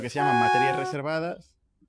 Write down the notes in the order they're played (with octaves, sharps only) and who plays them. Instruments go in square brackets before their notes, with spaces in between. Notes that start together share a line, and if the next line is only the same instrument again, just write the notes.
[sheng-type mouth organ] F#4 [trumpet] G#5